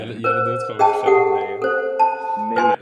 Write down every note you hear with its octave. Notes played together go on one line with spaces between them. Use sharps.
A#4 C5
G#4 D#5 G5 A5
G4 A4 F#5
A4 C5
A5
B4 G#5 C6